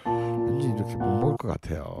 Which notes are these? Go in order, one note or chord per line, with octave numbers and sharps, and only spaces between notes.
A#2 A5
A#2
A#2
A#2 F#5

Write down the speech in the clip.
왠지 이렇게 못 먹을 것 같아요.